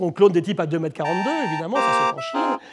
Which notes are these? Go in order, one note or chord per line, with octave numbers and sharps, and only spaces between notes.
G5 A5 A#5
A#3 G4 C5 A#5 D6
E5
C4 D#4 F4 G#4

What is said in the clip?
On clone des types à 2,42 m, évidemment, ça c'est en Chine.